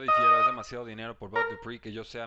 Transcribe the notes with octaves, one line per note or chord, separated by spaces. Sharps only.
D#5
A#4